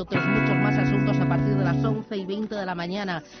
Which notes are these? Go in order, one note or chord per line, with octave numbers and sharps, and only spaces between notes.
C#3 B3 E4 F#4 F6